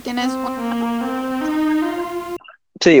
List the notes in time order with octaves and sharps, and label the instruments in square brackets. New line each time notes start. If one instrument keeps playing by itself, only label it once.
[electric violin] C4
A#3
C4
D#4
F4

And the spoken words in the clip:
tienes un... Sí,